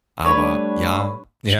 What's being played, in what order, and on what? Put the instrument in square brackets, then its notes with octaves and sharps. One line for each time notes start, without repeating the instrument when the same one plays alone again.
[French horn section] G3 A3 D4 [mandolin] B4 C#5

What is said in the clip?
Aber ja, Ja.